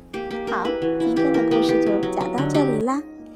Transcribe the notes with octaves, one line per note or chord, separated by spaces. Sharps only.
A#3 G4
A#3 G4
A#3 A#4
E4 B4
E3
E4
E3 G4
A#3 A#4
B3 G4
B3 G4
F#3
F#3
F#3
D3
F#3 G4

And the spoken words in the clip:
好，今天的故事就讲到这里啦。